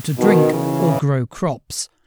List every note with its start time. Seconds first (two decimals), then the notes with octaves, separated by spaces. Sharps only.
0.18 B2 D#3
0.52 C#3 E3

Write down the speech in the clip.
to drink or grow crops.